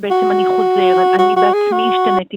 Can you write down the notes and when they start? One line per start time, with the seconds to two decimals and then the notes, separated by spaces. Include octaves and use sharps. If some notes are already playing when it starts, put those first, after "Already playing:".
0.11 F#4
1.19 F#4
1.36 F#4
1.54 G#4
1.72 F#4